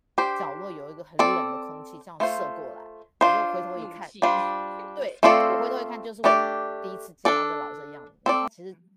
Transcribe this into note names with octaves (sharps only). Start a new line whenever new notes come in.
D4 G4 C5
C4 A4 D5
A3 F4 C5
D4 F4 C5
G3 D4 F4 C5
A3 C4 F4 A4 D5
A3 D4 G4 D5
D4 A4 D5
C4 A4 D5